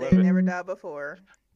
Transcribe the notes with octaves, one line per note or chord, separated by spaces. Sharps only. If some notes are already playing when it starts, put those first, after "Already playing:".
F#3